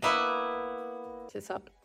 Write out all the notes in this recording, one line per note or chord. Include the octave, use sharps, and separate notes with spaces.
A#3 B3 E4